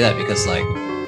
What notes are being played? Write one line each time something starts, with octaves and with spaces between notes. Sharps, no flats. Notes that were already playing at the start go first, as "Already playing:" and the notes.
G4
G#4
G#4
C#7
C6
D4
F#4